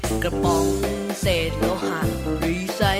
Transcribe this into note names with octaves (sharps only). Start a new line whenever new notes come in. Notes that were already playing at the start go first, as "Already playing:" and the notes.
A2
G2
A2
G2
A2
D#3